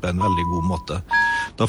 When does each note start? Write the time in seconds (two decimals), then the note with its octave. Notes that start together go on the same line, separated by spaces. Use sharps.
0.21 B5
1.11 A#5 G#6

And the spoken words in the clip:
på en veldig god måte. Da